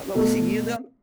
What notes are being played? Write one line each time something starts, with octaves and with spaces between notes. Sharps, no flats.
B2 A3 A4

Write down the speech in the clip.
Logo em seguida